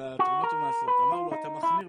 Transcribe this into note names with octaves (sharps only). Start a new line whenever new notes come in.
F#4
A#4
B4
F4
D#4
E4